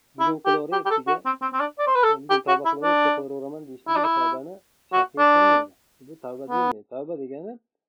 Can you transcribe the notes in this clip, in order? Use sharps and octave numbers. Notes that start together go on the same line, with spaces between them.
E4
G4
G4
G4
A4
F#4
C4
C4
C4
D4
D5
C5
B4
A4
G4
F#4
E4
D4
E4
D4
E4
F#4
D4
B3